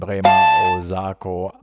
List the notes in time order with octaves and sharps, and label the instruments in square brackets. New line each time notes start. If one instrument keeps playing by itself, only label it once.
[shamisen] F5 [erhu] A5